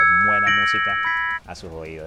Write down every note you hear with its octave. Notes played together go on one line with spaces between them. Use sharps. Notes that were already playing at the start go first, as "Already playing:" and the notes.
Already playing: E6 G#6 C#7
G6 A#6 D7 F#7
B5 E6 G#6 B6 D7